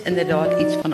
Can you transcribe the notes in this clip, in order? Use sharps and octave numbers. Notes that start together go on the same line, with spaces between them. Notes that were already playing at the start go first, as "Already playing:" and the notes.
F#4
F3
D5
D#4